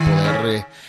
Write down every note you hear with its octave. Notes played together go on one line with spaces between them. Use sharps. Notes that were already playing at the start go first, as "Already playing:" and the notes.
Already playing: D#3
C#3 C#4